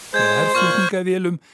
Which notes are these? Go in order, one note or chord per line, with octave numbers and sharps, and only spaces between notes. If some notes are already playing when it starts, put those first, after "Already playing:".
G#3 C5 G6 G#6
A#2 C#6 F6 F#7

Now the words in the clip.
með herrflutningavélum